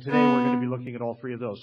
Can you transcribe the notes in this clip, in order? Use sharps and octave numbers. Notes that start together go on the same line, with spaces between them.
B3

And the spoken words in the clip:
today we're going to be looking at all three of those.